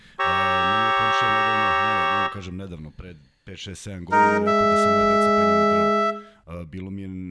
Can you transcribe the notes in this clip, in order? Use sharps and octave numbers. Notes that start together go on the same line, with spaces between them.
G4 C#5 A#5 C#6 E6
G#3 D#4 A#4
E5